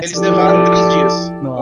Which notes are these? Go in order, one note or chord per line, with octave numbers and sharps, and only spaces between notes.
F3 E4 G4 A4 D5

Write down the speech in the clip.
Eles levaram três dias Nossa.